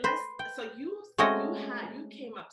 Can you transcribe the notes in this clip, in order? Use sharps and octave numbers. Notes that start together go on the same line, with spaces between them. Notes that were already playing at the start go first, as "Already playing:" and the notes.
B4 C5
G5
G#3 A3 C4 C#4 F#4 D#5